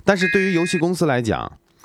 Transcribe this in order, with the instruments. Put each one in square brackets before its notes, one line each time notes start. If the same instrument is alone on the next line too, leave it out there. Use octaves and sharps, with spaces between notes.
[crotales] G#6 A#6 C7 D#7